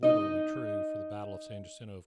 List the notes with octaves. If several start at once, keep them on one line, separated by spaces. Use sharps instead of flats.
D#4 D#5